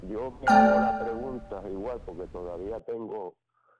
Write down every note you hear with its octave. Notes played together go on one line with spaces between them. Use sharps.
A3 D5 G5 F6